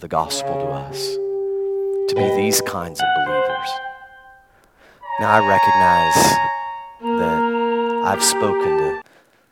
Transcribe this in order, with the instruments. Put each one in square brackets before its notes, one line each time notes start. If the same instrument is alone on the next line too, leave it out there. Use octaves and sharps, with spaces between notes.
[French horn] C#3
G4
[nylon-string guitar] B4 D#5 G5
[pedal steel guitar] F#5
C5
G5
[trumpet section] C#5 G#5 A#5
[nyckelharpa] A#3 A#4 [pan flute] A#5
[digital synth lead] G4
[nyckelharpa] A5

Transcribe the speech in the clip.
the gospel to us to be these kinds of believers. Now, I recognize that I've spoken to